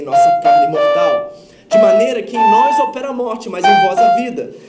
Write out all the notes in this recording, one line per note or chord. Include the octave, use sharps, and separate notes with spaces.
F5
F5
D5
E5
A5
G5
F5